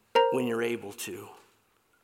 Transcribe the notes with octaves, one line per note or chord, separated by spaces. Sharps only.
A#4 C5 A#5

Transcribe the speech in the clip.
when you're able to.